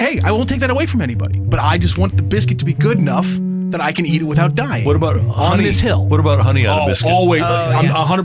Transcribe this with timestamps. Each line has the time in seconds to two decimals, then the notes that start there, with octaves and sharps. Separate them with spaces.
0.17 F#2
1.15 G2
1.31 G2
1.47 A#2
1.63 G2
1.80 E2
1.96 F#2
2.12 G2
2.36 B2
2.62 C#3
2.78 D3
2.93 F#3
4.08 E3
4.32 D3
4.72 A#2
4.88 F#2
5.05 G2
5.21 A#2
5.37 G2
5.70 F#2
5.87 G2
7.00 A#2
7.48 A#2
7.65 B2
7.81 C#3